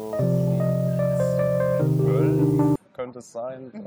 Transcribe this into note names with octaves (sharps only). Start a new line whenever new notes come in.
D#5
C3 F3 D5
D#5
D5
C5
D5
C5
C3 D#3 A#4
G4
D#4
D4
D4